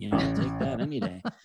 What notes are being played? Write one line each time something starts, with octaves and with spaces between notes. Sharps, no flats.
A1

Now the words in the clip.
You know, I'll take that any day.